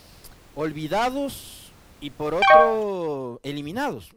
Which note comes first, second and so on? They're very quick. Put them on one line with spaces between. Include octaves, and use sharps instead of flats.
G5 G6 C#6 D#5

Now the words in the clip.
olvidados y por otro eliminados.